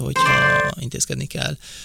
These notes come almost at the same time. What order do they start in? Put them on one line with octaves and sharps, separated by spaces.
C5 C6 D5